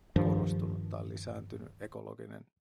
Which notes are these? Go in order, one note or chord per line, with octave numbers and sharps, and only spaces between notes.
G2 D#3 F3